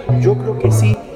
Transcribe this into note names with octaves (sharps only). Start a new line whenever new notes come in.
B2
A2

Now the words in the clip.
yo creo que sí.